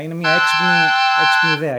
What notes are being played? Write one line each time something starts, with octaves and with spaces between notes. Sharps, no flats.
G5 A5 C6 E6 F#6 G#6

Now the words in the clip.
Είναι μια έξυπνη, έξυπνη ιδέα.